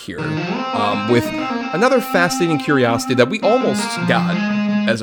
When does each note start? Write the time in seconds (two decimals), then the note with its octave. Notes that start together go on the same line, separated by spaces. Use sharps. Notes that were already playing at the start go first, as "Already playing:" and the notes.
0.18 D#3
0.37 F3
0.54 C4
0.73 A#3
0.91 C4
1.09 D#4
1.26 D#4
1.38 C4
1.50 A#3
1.61 C4
3.43 C4
3.61 G#3
3.78 A#3
3.97 F3
4.15 F3
4.33 G#3
4.51 G#3
4.69 G#3